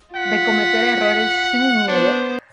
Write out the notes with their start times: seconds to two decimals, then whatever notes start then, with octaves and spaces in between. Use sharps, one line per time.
0.15 F4 F#5 B6
1.88 B3 D4 C5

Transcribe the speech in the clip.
de cometer errores sin miedo,